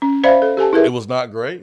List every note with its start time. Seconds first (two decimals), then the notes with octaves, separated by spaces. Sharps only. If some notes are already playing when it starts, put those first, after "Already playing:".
0.02 C#4
0.24 C5 D5 E5 F5 B5
0.42 A4
0.57 G4 A4 G#5 A5
0.73 E4 G#4 A#4 B4 E5